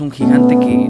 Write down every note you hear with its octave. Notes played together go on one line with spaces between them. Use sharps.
B2 A3 B3 C#4
B2 A3 C#4